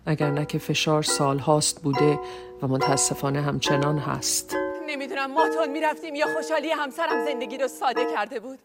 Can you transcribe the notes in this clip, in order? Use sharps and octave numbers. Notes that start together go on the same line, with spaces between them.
C#4 F4 B4
C#4 F4 B4
F#4 B4 F#5 B5
F#4 B4 F#5 B5
D#4 F#4 C#5
D#4 F#4 C#5
D#4 A#4 D#5
D#4 A#4 D#5
D#4 A#4 F5 B5
D#4 A#4 F5 B5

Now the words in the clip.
اگر نه که فشار سال هاست بوده و متاسفانه همچنان هست. نمی‌دونم ما تون می‌رفتیم یا خوشحالی همسرم زندگی رو ساده کرده بود.